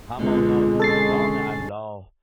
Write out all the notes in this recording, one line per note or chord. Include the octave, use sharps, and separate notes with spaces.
C#2 B2 D3 G#3 C4
C#4 A4 A6 C7